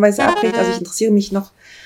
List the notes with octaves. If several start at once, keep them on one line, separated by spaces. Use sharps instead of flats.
C#4
F4
G#4
F#3
A#3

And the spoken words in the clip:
Weise abbricht. Also ich interessiere mich noch